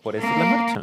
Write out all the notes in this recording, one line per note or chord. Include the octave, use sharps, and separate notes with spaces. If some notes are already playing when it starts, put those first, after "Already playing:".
A#3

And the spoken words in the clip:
Por eso es la marcha.